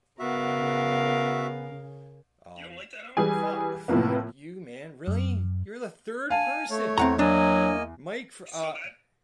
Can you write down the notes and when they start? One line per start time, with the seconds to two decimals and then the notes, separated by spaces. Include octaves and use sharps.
0.19 C#3 B3 F#4 A#4 E5 F5
3.17 E3 G3 G#4 G#5
3.88 A2 C3 F3 A#3 B3
5.08 F#2
6.30 F5 G#5 A5
6.70 A3 C#5
6.98 E2 C4 F#5 A#5
7.19 F#3 A#3 D4 D#5 G#5